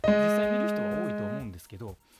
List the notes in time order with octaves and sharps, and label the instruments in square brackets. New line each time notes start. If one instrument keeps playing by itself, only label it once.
[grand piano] G#3 D#5